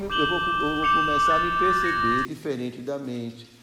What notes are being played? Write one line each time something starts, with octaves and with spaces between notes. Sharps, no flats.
D6 G6 E7 F#7 G7
D6 G6 C#7 F7
F#6 A6
G#6 A#6 C#7